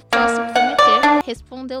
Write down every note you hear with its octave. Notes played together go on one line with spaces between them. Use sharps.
A#3
F#5
D5
D4